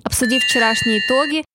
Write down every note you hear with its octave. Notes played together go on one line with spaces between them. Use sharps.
A6
F7
B6
A#6
A6